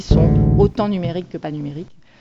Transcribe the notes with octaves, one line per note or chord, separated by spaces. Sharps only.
A1 D2 G#2 D3